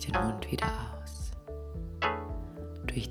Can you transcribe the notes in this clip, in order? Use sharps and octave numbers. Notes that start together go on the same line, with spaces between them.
F3 F#3 G#5
A3
A3 G#4 B4 C#5 E5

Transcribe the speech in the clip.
den Mund wieder aus. Durch